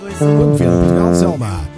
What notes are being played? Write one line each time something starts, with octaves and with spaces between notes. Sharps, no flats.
D3
F2